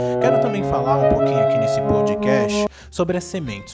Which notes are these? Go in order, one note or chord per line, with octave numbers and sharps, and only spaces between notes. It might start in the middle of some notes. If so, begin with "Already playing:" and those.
Already playing: B2
C#3 E5
C#3
C#3 E5
D#5
C#3 E5
E5
C#3
G#3
G#3
G#3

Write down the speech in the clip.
Quero também falar um pouquinho aqui nesse podcast sobre as sementes.